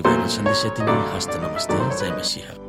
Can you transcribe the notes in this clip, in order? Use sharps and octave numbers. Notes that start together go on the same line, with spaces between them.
A#2 F#3 A3 C5
C#5
D#5
G2 D3 F#3 A3 D5
D5
D#5
E5
F#2 D#3 F#3 A3 D5
C5
C#5
B4
D#5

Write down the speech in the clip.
बाइबल सन्देश यति नै। हस्त नमस्ते। जय मसिंह।